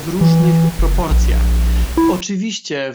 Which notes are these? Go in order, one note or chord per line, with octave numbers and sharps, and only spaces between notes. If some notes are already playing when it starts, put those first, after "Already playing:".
E3
F#1
A#1
E4